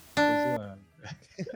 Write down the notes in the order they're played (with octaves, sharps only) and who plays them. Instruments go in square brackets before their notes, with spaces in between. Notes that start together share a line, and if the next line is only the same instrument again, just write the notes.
[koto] D4